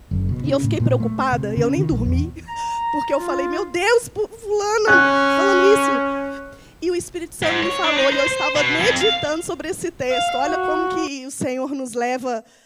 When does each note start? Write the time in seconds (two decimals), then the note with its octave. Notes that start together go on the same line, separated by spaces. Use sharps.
0.11 F#1
0.29 B2
0.44 C#3
0.64 A2
0.80 A#2
1.00 A3
1.33 C3
1.57 C#3
1.76 D#3
1.91 A#1
2.06 E2
2.48 A#5
3.18 F4
4.88 C#4 F#6
7.42 G#2
7.63 C#5
7.84 D4
7.97 D#4
8.12 C5
8.27 C5
8.55 B2
8.79 F2
9.01 F5
10.11 F5
10.43 F#4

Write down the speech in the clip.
E eu fiquei preocupada, e eu nem dormi, porque eu falei, meu Deus, fulana falando isso. E o Espírito Santo me falou, e eu estava meditando sobre esse texto. Olha como que o Senhor nos leva